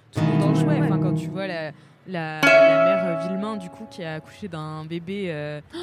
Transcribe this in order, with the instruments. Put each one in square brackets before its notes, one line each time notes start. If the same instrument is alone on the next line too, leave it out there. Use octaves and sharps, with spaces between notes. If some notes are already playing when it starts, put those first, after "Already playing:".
[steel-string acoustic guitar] G2 B2 D#3 E3
[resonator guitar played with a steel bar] C#4 E5